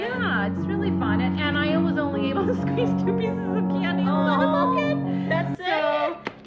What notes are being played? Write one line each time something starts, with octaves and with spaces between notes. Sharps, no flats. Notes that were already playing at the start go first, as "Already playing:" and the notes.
Already playing: G#3
F#2
F#2
E3
F#2
F#2
F#2
E3
F#2
F#2
G#3
F#2
C#3
F#3
A#3
C#4
F#3
C#4
F#3
C#4
C#4
A#3
C#3
F#3
C#3